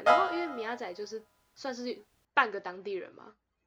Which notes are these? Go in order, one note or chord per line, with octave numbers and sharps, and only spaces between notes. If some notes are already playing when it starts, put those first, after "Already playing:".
D#5 F5 G#5 B5 E6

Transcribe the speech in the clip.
然后因为米亚仔就是算是半个当地人嘛。